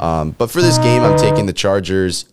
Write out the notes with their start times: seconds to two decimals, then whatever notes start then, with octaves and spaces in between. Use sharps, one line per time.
0.62 B2 D#4
1.03 C2 D3 B4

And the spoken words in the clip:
Um, but for this game, I'm taking the Chargers.